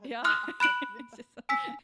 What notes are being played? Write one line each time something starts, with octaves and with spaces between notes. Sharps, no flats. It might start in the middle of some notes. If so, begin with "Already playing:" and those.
C6 D#6 F6 F#6
B5 F#6 D7 F#7
G#5 E6 B6